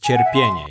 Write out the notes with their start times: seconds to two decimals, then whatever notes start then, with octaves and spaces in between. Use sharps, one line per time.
0.05 G#5
0.14 F#5
0.24 E5
0.34 C6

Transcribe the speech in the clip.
cierpienie